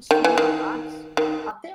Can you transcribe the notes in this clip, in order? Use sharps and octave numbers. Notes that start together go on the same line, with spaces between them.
D#3
E3
D#3
D#3